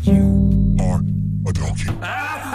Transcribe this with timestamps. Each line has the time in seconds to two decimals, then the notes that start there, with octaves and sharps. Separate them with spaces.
0.07 G#1 G3